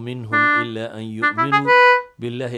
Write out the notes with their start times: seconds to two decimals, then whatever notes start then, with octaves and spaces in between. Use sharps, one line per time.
0.33 D4
1.23 D4
1.38 E4
1.52 G#4
1.67 B4